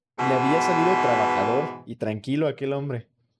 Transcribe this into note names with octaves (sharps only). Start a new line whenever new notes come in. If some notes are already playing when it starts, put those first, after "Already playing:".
G#2 B2 E3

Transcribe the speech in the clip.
Le había salido trabajador y tranquilo aquel hombre.